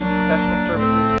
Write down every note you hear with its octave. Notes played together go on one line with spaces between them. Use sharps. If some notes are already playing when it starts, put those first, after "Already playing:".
Already playing: F#3 A#3 D4
A2 A3 C4